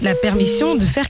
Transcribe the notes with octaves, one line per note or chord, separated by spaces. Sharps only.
B4
G#3 A#4
C#2 C3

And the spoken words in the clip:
la permission de faire